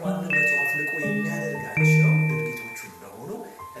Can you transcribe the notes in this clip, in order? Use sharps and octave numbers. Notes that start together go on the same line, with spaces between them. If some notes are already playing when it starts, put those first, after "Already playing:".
F#3 D5
A#6 E7
D3 G#3 D5
D#3 A#4 D7